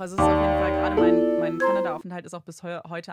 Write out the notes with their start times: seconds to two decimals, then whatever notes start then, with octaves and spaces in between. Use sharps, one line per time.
0.18 D#2 D5 A5 D6
0.97 B3 E4 F4 A4 D5
1.60 C5 A#5 C6 G#6